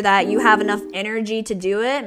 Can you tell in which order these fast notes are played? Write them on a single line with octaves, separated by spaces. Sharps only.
B3 G#4 D#4 G4